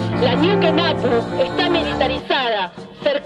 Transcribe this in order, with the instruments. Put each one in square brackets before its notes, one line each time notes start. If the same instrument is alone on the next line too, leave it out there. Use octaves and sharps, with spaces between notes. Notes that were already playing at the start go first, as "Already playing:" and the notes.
Already playing: [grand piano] A2 F3 C4
A#1
A#1
F3 G4
A2
A#1
A#1
F3
D3
D2
D2